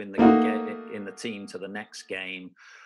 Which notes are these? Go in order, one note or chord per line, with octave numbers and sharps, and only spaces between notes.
A3 A#3 D#4 F#4